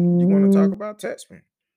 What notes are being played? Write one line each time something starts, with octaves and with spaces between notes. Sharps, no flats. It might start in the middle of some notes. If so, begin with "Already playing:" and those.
Already playing: F3
G3